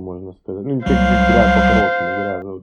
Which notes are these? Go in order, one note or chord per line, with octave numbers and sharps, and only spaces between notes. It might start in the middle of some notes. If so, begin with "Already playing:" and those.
C2 F#3 G3 C5 F5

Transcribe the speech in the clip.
можно сказать. Ну, не как, как по-хорошему грязного.